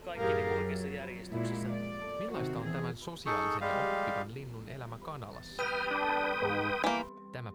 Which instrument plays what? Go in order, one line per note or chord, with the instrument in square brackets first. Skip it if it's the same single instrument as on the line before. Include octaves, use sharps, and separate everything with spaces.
[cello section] F#2 A2 G4 G#4 A#4 F5
F#3
A#2 G#3 E4
D5
C3 D#3 C4 F#4
E2 G#4
[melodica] D#4 G#4 A4 C#6
G3 G#3 G4 F5
[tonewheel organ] B4 G5 D#6 [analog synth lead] F6
[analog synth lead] D4
G#2
[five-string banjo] E3 A#3 [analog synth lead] G5